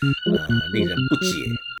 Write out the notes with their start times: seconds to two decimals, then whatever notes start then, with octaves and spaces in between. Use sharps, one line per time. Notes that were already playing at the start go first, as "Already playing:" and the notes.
0.02 C#3 F6
0.17 F#6
0.26 F3 G#3
0.34 F#6
0.49 A#2 F#6
0.73 F3 G#3
0.97 C3 F6
1.21 F#3
1.46 A#2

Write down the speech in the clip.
呃令人不解。